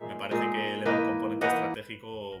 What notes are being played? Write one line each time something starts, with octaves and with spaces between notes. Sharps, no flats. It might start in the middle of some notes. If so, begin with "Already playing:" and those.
Already playing: A#2 G#3 D#4 E5
A#2 G#3 D#4
E3 A#3 D#4 B4 D#5
E3 A#3 D#4 D#5 F#5